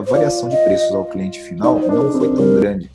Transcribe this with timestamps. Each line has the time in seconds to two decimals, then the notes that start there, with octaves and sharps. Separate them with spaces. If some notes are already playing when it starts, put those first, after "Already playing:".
0.07 C5
0.14 F4 D5
0.51 D#5
1.63 D#4 D5
1.82 C5
1.89 D4
1.92 A#4
2.01 G#4
2.14 C4
2.20 A#4
2.38 G3 A#4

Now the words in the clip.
variação de preços ao cliente final não foi tão grande.